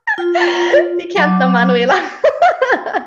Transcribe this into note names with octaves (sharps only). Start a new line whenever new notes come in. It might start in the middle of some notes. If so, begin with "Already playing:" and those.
F4
F#3 D6